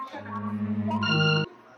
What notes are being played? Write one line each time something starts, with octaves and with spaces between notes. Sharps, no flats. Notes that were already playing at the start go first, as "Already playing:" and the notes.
G#2 A3
D#3 F6